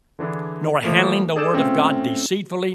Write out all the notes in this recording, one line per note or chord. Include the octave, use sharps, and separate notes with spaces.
D3 E3 D4 G#4
E3 F3 A3 A#3
G#4 A4 D5 G6 E7
A#2 A3 C4 C#4